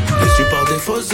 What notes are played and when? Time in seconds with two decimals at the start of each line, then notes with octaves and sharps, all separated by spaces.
0.13 D5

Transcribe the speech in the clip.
Déçu par des fausses